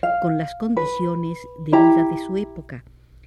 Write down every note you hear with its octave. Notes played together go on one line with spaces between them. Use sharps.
F5
B4
E4 G4 A#5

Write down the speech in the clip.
con las condiciones de vida de su época.